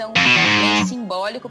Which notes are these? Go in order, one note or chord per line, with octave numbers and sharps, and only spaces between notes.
F2
B2
E2
G#2